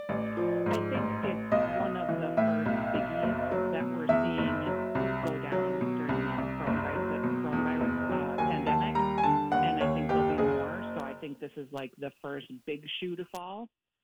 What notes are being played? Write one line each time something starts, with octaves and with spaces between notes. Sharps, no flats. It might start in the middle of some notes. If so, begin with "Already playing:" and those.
Already playing: D5
A1
F3
G#2
A1
A1
B1 D#5
B1
E3
A2 E5
B1
B1
F#1
F#3
B2
E2 E5
F#1
F#3
C2
C2
F#3
B2
C2
C2
F#1
F#3
B2
E2
F#1
F#3
D#2 G#5
D#2 A5
G3 A#5
G#5
D3 A5
D#2 F#5
D#2 C#5
F#1 G4
F#1 G#4